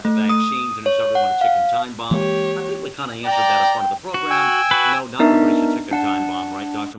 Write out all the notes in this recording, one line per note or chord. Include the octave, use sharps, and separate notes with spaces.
A3
D#6
C#5
F#5
F5
E3 G#3 A#3 G4 C#5
D5 G5 A#5
F#4
G5 G#5 E6
F#4 B4
B3 D4 D#4 A#4 E5
D4 F#5 A5